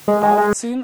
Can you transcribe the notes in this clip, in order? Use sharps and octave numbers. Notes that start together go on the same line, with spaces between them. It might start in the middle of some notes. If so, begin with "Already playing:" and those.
G#3
G#3
G#3